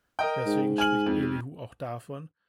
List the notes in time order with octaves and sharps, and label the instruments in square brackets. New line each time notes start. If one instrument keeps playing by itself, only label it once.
[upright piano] A#4 D#5 G5
[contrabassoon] G#2
[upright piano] G#5 F6 F#7
F2